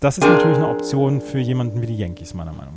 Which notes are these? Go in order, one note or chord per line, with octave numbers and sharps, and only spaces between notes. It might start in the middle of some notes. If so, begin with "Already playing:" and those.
F3 C4 D4 G#4 A#4 G#5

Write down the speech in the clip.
das ist natürlich eine Option für jemanden wie die Yankees, meiner Meinung